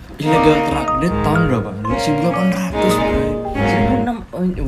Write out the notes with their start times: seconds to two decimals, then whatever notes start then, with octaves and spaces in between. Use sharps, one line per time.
0.23 C#3 A#3 D#4
1.06 G#2 D#3 G#3
1.88 A#2 A#3 C#4
2.30 C#4
2.71 A#2 G#3 D#4
3.54 G#2 F#3 A#3 C#4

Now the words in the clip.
illegal drug debt tahun berapa? 1800 bray 1006 oh